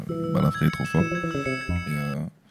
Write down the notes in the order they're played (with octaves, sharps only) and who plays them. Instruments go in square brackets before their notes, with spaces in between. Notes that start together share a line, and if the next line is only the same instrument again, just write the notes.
[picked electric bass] E3 [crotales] E6
[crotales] E6
E6
G#6
C#7
E7
[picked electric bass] E3 [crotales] E7
[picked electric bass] F3
[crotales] G#6
[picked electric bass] E3
[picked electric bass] C#3 [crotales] E6
[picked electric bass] C3 [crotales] C#7
[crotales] G#6
[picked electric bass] F2
[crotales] C#7
C#7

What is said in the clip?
Balafré est trop fort. Euh,